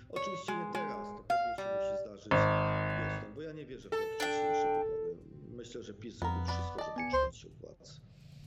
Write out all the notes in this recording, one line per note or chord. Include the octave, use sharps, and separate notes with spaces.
C#5
G#3
G#3
F5
G3
G#1
A4
D4 G5
F2 B3 A#4
B3 B4 D5
D5 D#5 A5
B3 G#5 C#7
C#2 C5